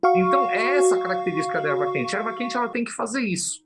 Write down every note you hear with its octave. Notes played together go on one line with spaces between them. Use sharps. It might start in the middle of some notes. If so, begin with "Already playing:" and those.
F#4 F5 C#6